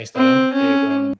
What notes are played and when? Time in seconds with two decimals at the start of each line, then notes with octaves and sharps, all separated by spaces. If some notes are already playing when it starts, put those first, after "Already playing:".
0.16 C4
0.53 C#4